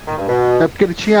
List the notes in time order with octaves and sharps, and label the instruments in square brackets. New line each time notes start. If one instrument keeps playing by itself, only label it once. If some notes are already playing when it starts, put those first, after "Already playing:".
[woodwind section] D#3
G2
B2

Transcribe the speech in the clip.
É porque ele tinha.